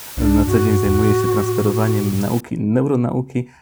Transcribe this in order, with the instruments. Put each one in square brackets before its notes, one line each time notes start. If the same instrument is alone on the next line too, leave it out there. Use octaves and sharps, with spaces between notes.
[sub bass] C2 [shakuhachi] D4
[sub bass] G2 [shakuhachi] F#4
[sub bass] E2
A2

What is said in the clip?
Na co dzień zajmuję się transferowaniem nauki, neuronauki